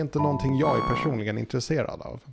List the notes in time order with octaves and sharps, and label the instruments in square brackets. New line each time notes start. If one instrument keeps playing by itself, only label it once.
[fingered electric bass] G2 F#3 [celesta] E5 A5 B5
[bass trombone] B1 [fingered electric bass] D3 F3 A3 [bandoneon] C#6